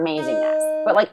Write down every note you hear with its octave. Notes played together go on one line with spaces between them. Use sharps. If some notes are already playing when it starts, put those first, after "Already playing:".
D#4